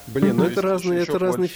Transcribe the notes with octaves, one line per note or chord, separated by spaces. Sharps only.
G3
F#3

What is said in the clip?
Блин, ну То это разные, еще- это разные больше.